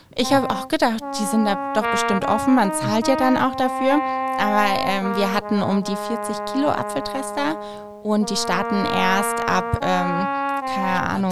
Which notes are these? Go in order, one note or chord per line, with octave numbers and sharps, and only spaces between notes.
C4
C#4
A#3
C#4
D#4
D#4
C4
A#3
G#3
G#3
A#3
C#4
C4